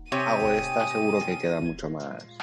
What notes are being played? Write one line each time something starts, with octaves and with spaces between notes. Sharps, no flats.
C3 G4 C#5 G5 G#5 D#6 D#7